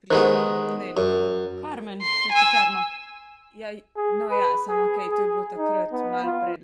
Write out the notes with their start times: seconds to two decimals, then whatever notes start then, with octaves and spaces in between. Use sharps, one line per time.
0.11 D#3 G#3 B3 G4 C5
0.97 F#2
2.02 C6
2.32 G#5 E6
3.97 G#4
4.31 B4
4.69 G#4
5.10 G#4
5.58 D#4
5.92 B3
6.24 F4